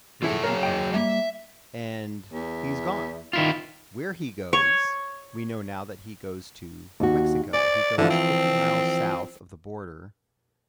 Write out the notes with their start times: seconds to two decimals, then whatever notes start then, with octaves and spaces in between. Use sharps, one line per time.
0.23 E2 E4 F4 G#4 A4 E5
0.44 F#3 G#4 A#4 C#5
0.63 D#5 G5
0.94 G3 A#3 E5
2.33 E2
3.33 D#3 E4 F4
4.53 C#5
7.00 D#2 F#4
7.53 D5 G#5
7.98 D3 E3 F3 F4
8.10 C4